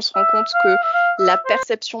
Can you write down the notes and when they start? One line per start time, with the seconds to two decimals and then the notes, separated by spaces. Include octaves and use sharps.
0.15 E5
0.54 F5
0.83 E5
0.93 F5
1.19 E5
1.46 C5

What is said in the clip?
se rend compte que la perception